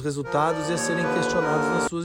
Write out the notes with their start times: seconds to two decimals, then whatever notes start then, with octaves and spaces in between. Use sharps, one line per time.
0.24 F3 A#4
0.50 D5
0.63 D#2
0.76 C#5
1.02 D3 B4
1.41 D#2 A#4